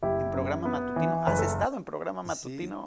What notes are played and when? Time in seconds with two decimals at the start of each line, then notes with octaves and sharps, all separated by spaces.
0.02 F#1 E4 G4
0.34 F#2
0.65 B3
0.96 E3
1.27 F#1 B4
1.39 A4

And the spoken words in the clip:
en programa matutino. ¿Has estado en programa Sí, matutino?